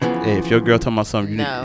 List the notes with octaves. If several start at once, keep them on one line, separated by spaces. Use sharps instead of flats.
C#3 E3 F3 B3